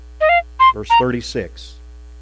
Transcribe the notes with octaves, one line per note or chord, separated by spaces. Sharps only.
D#5
F5
C6
A#5